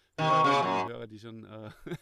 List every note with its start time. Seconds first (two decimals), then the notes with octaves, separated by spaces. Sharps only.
0.18 D#3
0.30 D#3
0.44 C#3
0.63 F#2